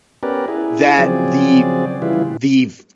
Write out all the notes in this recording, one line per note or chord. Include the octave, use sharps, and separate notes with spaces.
B3 C#4 G4 A#4 B4 D5
E4 G#4
C#3 F3 F#3 C4 G#4 D5
C#3 E3 G3 E4 F4 B4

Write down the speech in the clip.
that the the